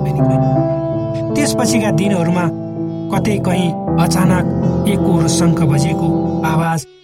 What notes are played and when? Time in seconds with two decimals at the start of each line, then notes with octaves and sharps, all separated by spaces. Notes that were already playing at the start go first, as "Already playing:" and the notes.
Already playing: D2 C3 G3
0.19 C3
0.55 E4
0.92 A2
1.30 A3
1.67 A2
2.03 E3
2.40 E3
2.76 E3
3.14 F1
3.51 G3
3.87 E2
4.24 F1
4.62 F1
4.98 E3
5.35 E3
5.73 G3
6.09 E3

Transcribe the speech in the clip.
पनि गएँ। त्यसपछिका दिनहरूमा कतै कहीँ अचानक एकहोरो शङ्ख बजेको आवाज